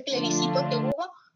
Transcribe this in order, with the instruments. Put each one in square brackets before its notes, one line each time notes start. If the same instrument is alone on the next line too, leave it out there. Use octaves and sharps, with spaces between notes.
[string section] D3 F3 A3 D4 F4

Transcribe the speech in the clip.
plebiscito que hubo,